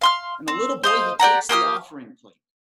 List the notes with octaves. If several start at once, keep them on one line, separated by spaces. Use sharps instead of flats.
F5 C6 F6
C4
C5 D#5 F5
G4 D5 F#5 A#5
A#3 G4 D#6 F6